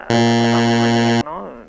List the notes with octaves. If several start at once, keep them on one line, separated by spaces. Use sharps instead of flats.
A#2